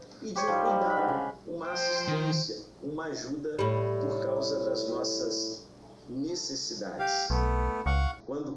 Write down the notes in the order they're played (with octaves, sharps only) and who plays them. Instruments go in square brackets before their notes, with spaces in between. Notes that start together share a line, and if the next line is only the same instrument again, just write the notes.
[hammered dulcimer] G4 C5 C#5
F3 G3 D#4 C6
G3 A#5
D#4 B5
D3 G#3
C#3
[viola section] F3 C5 G5
[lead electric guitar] D#3
[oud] A2 G3
[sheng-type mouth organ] G4 F5
[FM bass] B1 [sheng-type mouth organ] A3 B3
[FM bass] C#2 [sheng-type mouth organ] F5 F#5 C#6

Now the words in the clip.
e de um cuidado, uma assistência, uma ajuda por causa das nossas necessidades. Quando